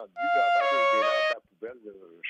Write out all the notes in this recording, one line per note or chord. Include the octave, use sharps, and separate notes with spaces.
F5
C#5
D#5